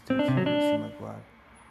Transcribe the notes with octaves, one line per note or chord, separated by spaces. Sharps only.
C4
D4
C3
F#3
D4